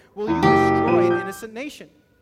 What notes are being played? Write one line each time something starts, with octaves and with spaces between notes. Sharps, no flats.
E2
F#1 G4
A#2 F3 D#7
G6